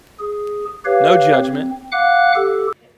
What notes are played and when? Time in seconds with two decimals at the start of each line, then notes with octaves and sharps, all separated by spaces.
0.19 G#4
0.85 G4 B4 C#5 F5
1.33 C4
1.92 F5 F#5 D6 F#6
2.35 G4 A4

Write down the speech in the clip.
No judgment.